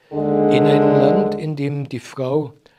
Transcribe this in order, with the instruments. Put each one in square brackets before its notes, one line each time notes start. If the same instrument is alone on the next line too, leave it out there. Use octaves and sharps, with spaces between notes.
[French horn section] D#2 D3 G#3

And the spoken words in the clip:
In einem Land, in dem die Frau